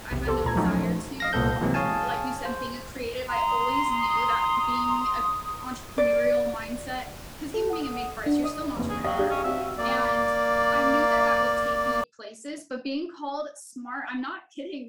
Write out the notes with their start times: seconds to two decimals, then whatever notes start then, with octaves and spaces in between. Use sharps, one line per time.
0.11 B1 E2 C3
0.27 G4 A4 C5
0.44 D2 A#2 A#5 G#6
0.56 F3 F#3 A3 C#4 D#4 F#4
0.83 F3
1.20 D#5 F5 A#6
1.33 C2 A#2 B3 A4 G6
1.61 C3 E3 F#3 G#3 A#3 C4
1.74 G#4 C#5 F5 G#5 A5
2.45 C5
3.28 A#5 C6 D#6
5.98 D5
7.54 A4
7.70 F#5 D#6
8.26 D4
8.43 D5 D#5 D#6
8.76 F#1 E2
8.89 G#4
9.04 F#3 D#5 F5 G5
9.18 D4 G4 G#4
9.30 C#4
9.44 C4 F#4 E5
9.78 A#3 D5